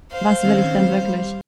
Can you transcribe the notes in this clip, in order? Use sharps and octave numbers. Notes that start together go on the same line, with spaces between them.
C5 F5
D#3 C4 C#4
G3